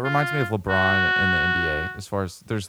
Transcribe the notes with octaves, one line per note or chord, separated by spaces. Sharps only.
F4
F#4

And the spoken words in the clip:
reminds me of LeBron in the NBA. As far as there's